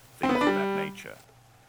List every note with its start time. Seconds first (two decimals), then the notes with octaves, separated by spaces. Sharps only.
0.23 C4
0.29 B3
0.35 B4
0.41 D4
0.47 G3